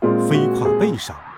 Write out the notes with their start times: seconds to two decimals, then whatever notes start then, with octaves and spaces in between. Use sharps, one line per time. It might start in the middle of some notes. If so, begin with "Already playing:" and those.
0.02 A#2 G#3 C4 F4
0.34 F#4
0.65 G#4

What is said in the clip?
飞跨背上，